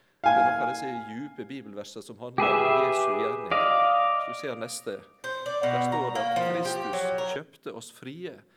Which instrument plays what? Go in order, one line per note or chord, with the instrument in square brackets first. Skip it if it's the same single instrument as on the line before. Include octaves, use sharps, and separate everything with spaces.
[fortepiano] F5 G#5
[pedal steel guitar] G4 G#4 B4 E5
D5 D#5 F5
[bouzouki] C5
D5
B2
A#5
A#3
F3
G4
F#3
A#4